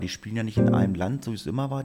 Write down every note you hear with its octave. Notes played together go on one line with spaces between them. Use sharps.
A#2 G3 C4